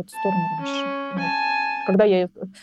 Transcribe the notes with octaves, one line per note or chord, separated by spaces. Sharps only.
A5
C#4
G#5 A5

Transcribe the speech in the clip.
эту сторону раньше. Вот. Когда я